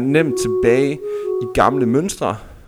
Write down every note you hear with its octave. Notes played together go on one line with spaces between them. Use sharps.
F#4
F4
F#4
G#4
F#4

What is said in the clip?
nemt tilbage i gamle mønstre.